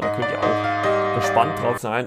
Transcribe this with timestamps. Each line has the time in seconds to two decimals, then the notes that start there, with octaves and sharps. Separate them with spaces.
0.02 G#2 D#5
0.22 D5
0.42 G#2 D#5
0.64 F5
0.83 G3 D#5
1.24 G3 D5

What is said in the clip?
Da könnt ihr auch gespannt drauf sein.